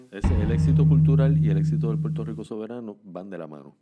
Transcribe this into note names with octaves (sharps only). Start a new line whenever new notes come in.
F2 D#3